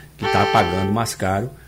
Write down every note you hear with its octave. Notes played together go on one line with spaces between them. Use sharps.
G4 A4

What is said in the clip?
que está pagando mais caro,